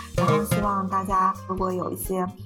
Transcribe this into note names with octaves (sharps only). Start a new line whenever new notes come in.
F3
D#3
F3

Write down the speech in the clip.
然后希望大家如果有一些